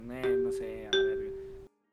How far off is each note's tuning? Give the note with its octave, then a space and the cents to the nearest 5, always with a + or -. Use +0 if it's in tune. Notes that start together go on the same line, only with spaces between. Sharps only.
G4 -10
G4 -20